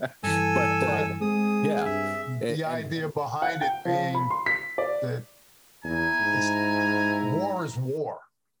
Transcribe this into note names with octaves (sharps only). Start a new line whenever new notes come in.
G2 E3 A4 G#5 E6
G#3 C4 G#4 D#6
G2 E5
F#5
G5
F3
B5
C6
B6
D5
E2 E4 G#5 A#5
G#2